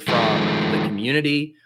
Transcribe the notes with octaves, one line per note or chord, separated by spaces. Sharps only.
D#3 F3 G#3 A3